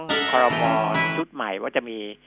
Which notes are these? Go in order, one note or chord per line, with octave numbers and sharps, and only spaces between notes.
A4 A#4 E5 F#5 A5 A#5
E3 G5
C#4
E4 B4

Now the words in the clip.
คอรมอชุดใหม่ว่าจะมี